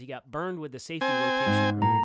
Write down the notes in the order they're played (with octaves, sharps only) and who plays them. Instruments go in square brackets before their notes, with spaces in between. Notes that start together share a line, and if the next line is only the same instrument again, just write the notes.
[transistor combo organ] C4 G#5
[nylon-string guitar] G#2
[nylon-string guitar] A2 [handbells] A#5